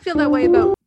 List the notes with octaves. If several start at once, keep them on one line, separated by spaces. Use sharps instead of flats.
D4
F4
G4